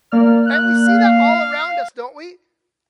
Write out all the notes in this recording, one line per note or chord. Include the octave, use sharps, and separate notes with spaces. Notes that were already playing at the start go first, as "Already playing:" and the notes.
A#3 D5 F6
F#6
F5